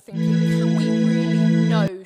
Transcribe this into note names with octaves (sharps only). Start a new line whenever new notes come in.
E3 A3 B4 G#6 B6